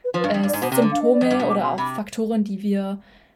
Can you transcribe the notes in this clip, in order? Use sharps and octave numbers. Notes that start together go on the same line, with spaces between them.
B4
F3 C5
B4
G2
F2
G2
D5
G#2
B2 C5
C3
D5
D3
F5
D#5
D5
F2 D#5
G2
B2
D6
C6
C3 B5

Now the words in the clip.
äh, Symptome oder auch Faktoren, die wir